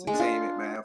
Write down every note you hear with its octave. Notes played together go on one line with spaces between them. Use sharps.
G#3
D4
F4